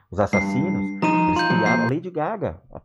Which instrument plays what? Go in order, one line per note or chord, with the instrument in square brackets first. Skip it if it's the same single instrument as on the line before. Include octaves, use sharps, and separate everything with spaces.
[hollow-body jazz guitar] G2 [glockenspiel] C7
[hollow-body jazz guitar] F3 D#4 [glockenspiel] A#5 D#7
[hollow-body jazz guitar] F4 [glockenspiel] C6 G6
[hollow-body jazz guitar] F3 F#3
[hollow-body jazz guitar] A#2 [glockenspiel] C7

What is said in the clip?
os assassinos. Eles criaram. A Lady Gaga